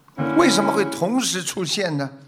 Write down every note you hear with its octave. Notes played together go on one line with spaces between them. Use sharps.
D3 A#3 C#4 E4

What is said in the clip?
为什么会同时出现呢？